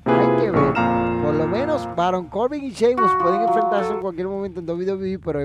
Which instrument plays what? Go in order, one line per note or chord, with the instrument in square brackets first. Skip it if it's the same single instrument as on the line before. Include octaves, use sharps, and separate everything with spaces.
[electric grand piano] C3 A#3 E4 F4 G#4 B4
A#1 A2 C#3 C#6
F2 A#2 F5 A#5 F6 E7
[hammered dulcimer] F#4
F3
F#3
A4